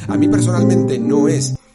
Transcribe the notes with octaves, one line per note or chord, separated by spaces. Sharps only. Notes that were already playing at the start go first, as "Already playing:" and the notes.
Already playing: G#2
G3 D4
A#2
G#3 C4 G4
G3
A#3 D4 G#4
C3